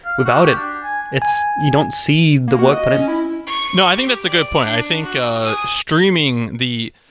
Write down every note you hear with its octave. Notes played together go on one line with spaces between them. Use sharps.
F5
F#4
G4
D4
G#5
G#5
A#3
F#4
D#5
C#4
E4
C#6
G4
D5
D4
F#4
G#5 D#6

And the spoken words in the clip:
without it it's you don't see the work put in. No, I think that's a good point. I think uh, streaming the